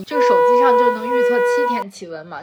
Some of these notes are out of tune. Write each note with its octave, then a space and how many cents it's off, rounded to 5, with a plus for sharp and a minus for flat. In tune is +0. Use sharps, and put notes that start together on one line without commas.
B4 -15
B4 -25